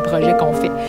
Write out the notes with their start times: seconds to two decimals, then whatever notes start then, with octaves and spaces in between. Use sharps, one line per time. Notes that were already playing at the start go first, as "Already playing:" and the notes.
Already playing: A#3 D5
0.22 A#3 F5
0.52 C#3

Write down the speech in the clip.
projets qu'on fait.